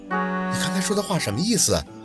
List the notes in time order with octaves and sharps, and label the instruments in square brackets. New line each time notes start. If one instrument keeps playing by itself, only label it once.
[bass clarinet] F#3 [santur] F#4 G#4 A#4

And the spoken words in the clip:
：“你刚才说的话什么意思？